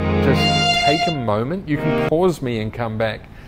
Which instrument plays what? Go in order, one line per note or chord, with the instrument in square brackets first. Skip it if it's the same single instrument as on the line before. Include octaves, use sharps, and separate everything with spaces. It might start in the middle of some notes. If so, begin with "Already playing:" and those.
Already playing: [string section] F2 D#3 G#3
F5
C3 D#3 A#3